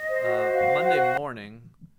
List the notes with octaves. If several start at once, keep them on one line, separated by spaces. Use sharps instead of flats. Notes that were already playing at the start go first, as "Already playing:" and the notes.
Already playing: D#5
C5
F#4
C5
F#4 F5
C5
F#4 F#5
C5